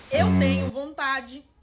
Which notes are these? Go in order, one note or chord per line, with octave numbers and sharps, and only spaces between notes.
F#2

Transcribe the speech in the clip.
Eu tenho vontade.